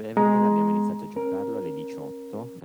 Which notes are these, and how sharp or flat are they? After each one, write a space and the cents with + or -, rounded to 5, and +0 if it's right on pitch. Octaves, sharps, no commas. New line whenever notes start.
G#3 +0 B3 +10 A#5 +15
C#4 -35 A#4 +15